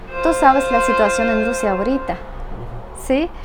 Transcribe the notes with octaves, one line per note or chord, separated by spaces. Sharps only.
F4 C5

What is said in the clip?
tú sabes la situación en Rusia ahorita, ¿sí?